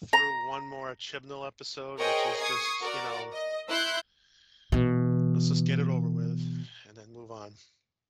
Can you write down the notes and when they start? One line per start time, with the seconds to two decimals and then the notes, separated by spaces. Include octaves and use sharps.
0.13 A#5
1.98 G#4 A#4 C5 C#5 D#5 G5
2.40 C#6 D#6 G#6 C7
2.80 F#4 A#4 D5
3.32 D#5
3.68 E4 C6 E6 F#6 G6
4.72 B2 E3